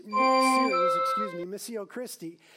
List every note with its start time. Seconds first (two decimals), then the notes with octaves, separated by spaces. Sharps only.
0.13 C4 C6 D7
0.73 C5 E6